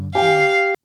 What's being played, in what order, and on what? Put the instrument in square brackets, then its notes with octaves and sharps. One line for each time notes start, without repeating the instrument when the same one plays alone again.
[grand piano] G4 [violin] F5